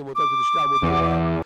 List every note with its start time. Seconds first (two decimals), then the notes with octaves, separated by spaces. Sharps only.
0.15 D6
0.83 E2